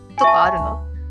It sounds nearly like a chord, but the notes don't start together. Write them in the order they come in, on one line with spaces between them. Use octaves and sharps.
G#5 C#6 E5 A5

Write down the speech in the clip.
とかあるの？